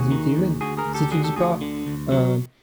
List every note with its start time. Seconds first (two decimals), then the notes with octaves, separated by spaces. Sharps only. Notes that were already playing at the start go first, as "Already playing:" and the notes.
Already playing: D#2 F#4 G#4
0.11 D#3
0.36 D#2
0.61 D2 F#4 G#4
0.77 G#4 A#4
0.86 D2
0.94 G4 A4
1.11 D3 F#4 G#4
1.24 G4 A4
1.36 D2 F#4 G#4
1.61 D3
1.87 D2
2.12 F#3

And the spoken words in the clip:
dignité humaine. Si tu dis pas euh,